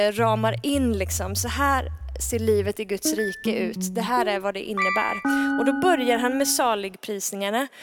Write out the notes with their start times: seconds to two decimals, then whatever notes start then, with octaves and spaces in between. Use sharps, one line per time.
0.18 A#2
0.74 E2
1.28 F#2
1.47 D#2
2.00 C2
2.32 F#2
3.05 D#4
3.18 A6
3.45 A3
3.76 F#3
4.17 F#4
4.77 D6 B6 C#7 D7
5.25 C#4 F#6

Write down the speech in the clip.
ramar in liksom, så här ser livet i Guds rike ut. Det här är vad det innebär. Och då börjar han med saligprisningarna.